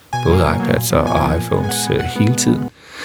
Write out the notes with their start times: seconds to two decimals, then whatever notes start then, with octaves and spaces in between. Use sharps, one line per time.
0.13 B2 G#5
0.29 F#3 A#3
0.44 B2
0.60 F#3 A#3
0.75 A#2
0.90 F3 B3
1.06 A#2 G#5
1.22 F3 B3
1.37 A#2
1.53 G#3 B3
1.64 G#5
1.68 A#2 F#5
1.84 G#3 B3
1.99 B2 F#5
2.15 G#3 B3
2.30 B2
2.46 G#3 B3